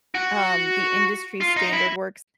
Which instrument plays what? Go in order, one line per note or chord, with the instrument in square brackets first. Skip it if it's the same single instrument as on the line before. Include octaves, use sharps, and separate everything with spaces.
[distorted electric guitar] F#4
F4
D#4
E4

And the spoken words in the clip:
um, the industry standard works.